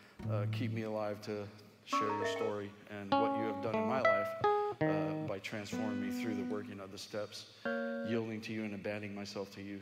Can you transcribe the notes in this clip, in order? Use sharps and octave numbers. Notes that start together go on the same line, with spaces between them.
A2 F#3
C#4 D5 C#6 E6
A4 A#5
A#4 D#5 E5
A#4 G5
C#4
A3
E5
G#4
D#3
B3
A#3 C#5 F6 G6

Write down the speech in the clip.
uh, keep me alive to share your story and what you have done in my life uh, by transforming me through the working of the steps, yielding to you and abandoning myself to you.